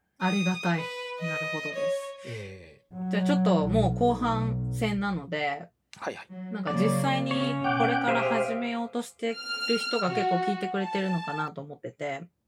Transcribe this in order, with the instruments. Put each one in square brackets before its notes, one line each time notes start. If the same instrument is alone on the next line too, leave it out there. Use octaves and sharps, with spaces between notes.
[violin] D#6
B4
D#5
C#5
[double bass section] F#3
B1
[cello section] F#3
[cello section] C#3 F#3 A#3 [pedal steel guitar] D5
[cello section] C#3 [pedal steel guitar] C#4 C#5
[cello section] B2 [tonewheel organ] F#5 G5 D6
[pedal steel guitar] G4 G#4 E5 [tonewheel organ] C5 F5
[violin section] F6
F#4
A5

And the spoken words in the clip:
ありがたい。なるほどです。えじゃあちょっともう後半戦なので、ー、はいはい。なんか実際にこれから始めようとしてる人が結構聞いてくれてるのかなと思ってて、